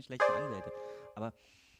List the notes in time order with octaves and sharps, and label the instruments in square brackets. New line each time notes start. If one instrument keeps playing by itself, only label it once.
[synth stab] G#4 C5 D5